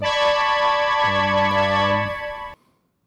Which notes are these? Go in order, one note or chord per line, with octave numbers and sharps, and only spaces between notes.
D5 A5 B5 C#6 G#6